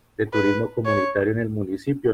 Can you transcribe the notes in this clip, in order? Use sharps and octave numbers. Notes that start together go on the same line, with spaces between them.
B4
C#5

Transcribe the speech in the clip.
de turismo comunitario en el municipio.